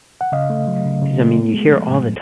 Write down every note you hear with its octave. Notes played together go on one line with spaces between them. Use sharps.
F#5
C#3 D#5 F5
A3
F#3
C#3
C#3
A3
B3
G#3
F3
A2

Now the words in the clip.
Because, I mean, you hear all the